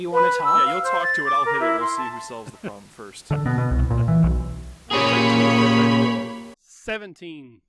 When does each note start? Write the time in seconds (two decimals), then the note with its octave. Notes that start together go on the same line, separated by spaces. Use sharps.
0.12 B4
0.44 E6
0.66 F5
0.83 C5
1.03 A6
1.25 D6
1.45 A#4
1.60 E4
1.80 C6
1.97 A5
3.31 D3
3.46 B2
3.58 B2
3.71 C2
3.90 A#2
4.08 E3
4.24 B1
4.91 A#2 A#3 C#4 G4 G#4 C#5 B5